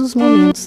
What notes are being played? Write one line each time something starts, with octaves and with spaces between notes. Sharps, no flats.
D4